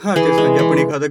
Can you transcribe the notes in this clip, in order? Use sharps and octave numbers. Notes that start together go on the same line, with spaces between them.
E3 G#4
G#3
E3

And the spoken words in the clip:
हा तेच म्हणजे आपण एखादं